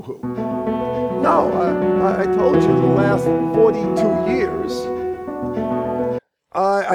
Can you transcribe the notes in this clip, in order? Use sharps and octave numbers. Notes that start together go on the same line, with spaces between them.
B2
A3
B2
A3
B3
B3
F#3
D4
F#3
F#3
D4
F#3
F#3
F#3
F#4
F#4
E3
C3
B3
B3
B3
E3
B3
E3
B3
F#3
E4
E4
F#4
F#4
F#4
B3
F#4
F#4
F#4
D4
B2
A3
B2
B2
B3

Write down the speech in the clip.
who. No, I, I told you the last 42 years, I,